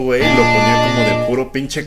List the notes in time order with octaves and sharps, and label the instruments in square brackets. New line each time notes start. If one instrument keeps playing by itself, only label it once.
[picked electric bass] A#2 [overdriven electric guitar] D4 [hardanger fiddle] G#4 D6 [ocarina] D#5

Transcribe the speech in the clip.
güey, lo ponía como de puro pinche